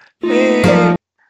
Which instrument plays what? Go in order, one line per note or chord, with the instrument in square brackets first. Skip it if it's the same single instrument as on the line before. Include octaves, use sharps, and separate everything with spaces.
[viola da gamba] A3 A#3 D#4 [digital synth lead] F4
[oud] F3 [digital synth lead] F#3 [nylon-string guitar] A4 A#4 D5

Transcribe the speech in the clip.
Eh,